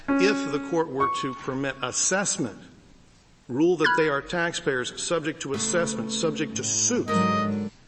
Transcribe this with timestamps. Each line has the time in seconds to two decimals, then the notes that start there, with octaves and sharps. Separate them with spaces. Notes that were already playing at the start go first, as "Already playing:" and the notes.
0.08 C#4
1.00 C#6
3.84 B5 F6 F#6 G#6
5.54 C#3 A3 B3
6.50 A2
7.08 G#2 D3 F#3 A#4 D#5